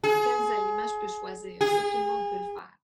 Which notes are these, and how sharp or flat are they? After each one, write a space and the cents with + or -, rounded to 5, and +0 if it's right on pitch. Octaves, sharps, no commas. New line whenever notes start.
G#4 +30
G#4 -35